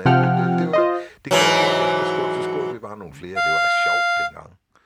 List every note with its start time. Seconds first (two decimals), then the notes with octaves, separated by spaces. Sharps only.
0.05 C3 F3 F#5 G5 F6
0.73 F4 C5 D#5
1.31 G#2 E3 F#3
3.36 F5